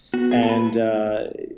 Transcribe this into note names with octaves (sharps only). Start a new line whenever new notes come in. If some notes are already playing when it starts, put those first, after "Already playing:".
B3 F#4
G#4
A4
B4